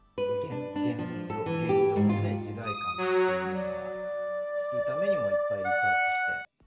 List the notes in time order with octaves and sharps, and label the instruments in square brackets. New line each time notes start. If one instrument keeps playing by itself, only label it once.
[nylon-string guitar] B4
D4
D4
F3
A4
E3
G4
G#2
F4
[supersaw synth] D#6
F#3
[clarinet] D5
[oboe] F#5